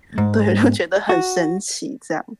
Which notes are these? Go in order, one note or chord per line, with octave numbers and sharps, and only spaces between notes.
G#2
F#4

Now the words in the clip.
对，就觉得很神奇这样。